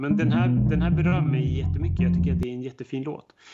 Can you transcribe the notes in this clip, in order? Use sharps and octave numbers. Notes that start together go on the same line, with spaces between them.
G#3
B2 A#3
G#3
A#3
B2
B3
B1 G#3
D#3
B1 F3
F1 D#3
F3
C#3
D#3
C#3
F1
F1
F1
F1 F3
D#2